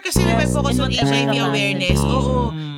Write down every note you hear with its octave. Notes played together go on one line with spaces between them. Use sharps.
B1
C#3
C#2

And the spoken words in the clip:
Kasi we Yes, may focus on HIV capacity. awareness. Oo, Mm.